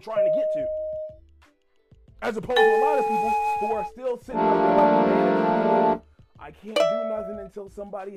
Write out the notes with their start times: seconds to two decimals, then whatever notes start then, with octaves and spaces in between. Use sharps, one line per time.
0.16 D#5
2.56 A4 G5 G#5
4.32 F3 G3 A3 A#3 D4
6.76 D5 E5